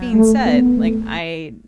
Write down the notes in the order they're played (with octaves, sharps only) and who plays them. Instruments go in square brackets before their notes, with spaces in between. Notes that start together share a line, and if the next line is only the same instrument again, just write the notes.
[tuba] A3
B3
A3